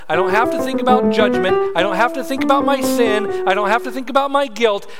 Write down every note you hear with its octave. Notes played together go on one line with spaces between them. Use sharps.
F#4
G4
E4
C4
B3
A3
A3
B3
F#4
G4
E4
D4
C4
C4
G4
F#4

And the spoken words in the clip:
I don't have to think about judgment. I don't have to think about my sin. I don't have to think about my guilt.